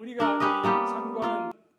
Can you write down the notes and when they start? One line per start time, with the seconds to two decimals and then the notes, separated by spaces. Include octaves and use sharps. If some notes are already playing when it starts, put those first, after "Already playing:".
0.20 D4 A#4
0.40 C#4 G4 B4 D#5
0.63 G3 A#3 B3 G4
1.22 A#3 F4 F5